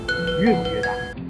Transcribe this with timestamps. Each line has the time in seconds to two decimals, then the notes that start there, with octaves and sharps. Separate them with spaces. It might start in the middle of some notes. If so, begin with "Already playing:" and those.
0.08 B4 F#6
0.27 B4
0.47 F#5
0.65 B4
0.83 F#5 G#6